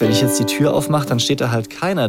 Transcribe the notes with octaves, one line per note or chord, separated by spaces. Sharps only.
D4 G4 B4